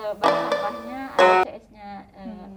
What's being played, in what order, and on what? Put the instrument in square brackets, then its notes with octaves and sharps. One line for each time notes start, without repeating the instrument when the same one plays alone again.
[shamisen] E3 E4 D5
D5
[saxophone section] F#3 [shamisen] G#3 C#5